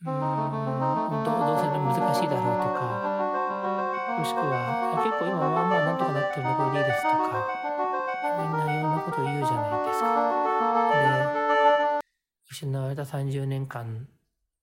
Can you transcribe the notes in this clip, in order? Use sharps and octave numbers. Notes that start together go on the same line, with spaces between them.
C4
D#4
A3
A3
C4
D#4
A3
A3
A#3
D4
F#3
F#3
A#3
D4
F#3
F#3
D4
F#4
C5
G3
D4
F#4
C5
G3
F#4
C5
F#5
A#3
F#4
C5
F#5
A#3
F#4
A4
D5
C4
F#4
A4
D5
C4
G4
D5
F#5
D#4
G4
D5
F#5
D#4
F#4
C5
F#5
D4
F#4
C5
F#5
D4
G4
A#4
F#5
D#4
G4
A#4
F#5
D#4
D4
F#4
A4
A#3
D4
F#4
A4
A#3
A4
D5
D4
D4
A4
D5
D4
D4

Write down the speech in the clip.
うん、どどうせ難しいだろうとか、もしくは、いや結構今まあまあなんとかなってるんでこれでいいですとか、みんないろんなことを言うじゃないですか。で、失われた30年間